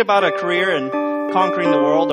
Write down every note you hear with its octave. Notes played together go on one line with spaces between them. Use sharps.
G4 D5 D6
G4
D4 D5 D6
G4
D5 D6
D4 C5 C6